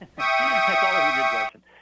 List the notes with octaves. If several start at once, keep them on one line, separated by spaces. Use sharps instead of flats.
E5 G5 C#6 D#6